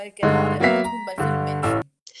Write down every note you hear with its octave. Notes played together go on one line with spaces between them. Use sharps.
G2 D3 G#3 D#4
F#3 A#3 B3 E5 F5 B6
A#5
G2 D3
A1 A2 F5 E6